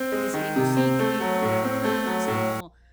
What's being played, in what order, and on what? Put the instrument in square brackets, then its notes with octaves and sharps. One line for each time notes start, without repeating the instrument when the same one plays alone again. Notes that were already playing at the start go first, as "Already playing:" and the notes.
Already playing: [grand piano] C4
G#3
D#3
C3
C4
A3
F#3
A2
C4
A3
F#3
A2